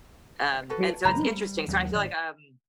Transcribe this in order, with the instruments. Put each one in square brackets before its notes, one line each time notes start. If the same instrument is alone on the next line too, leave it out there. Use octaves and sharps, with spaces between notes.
[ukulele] F#4 A4 B4
[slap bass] F#1 E3 G#3 [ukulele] C5 A#5 B5
[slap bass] G3
D#2 F#3 G#3
[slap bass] G#1 [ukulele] D5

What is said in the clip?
Um, and so it's interesting. So I feel like um,